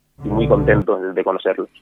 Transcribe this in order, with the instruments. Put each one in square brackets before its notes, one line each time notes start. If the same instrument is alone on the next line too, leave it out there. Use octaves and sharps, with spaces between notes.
[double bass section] B1 B2 D3